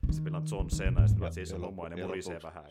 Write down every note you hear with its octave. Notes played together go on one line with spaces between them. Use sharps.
C#3
D#3
D#3
D#3
B2
G#2
E2